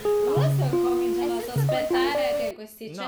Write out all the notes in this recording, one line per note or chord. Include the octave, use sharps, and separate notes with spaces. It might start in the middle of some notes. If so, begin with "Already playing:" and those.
G#4
C#3
F4
C#3
D#5
F4
D5